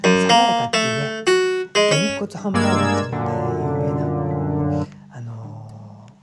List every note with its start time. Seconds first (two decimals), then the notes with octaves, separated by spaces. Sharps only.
0.04 F#2
0.29 A#3
0.73 A3
1.27 F#4
1.75 G#3
1.91 C#4
2.54 G2 G#3 A#3 D5 E6 G#6
3.12 F#2 A#2 D3